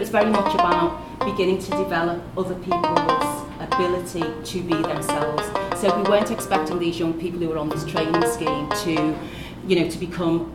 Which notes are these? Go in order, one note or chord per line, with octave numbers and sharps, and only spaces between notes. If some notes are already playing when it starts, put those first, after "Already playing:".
F3
G3
D#4
F4
D#4
C4
D4
F4
D#4
D4
C4
D4
C4
A#3
G#3
F3
G3
D4
A#3
G#3
G3
F3
F3
G3
F3
G3
D#3
F3
G3
G#3
G#3
A#3
C4
G#3
F3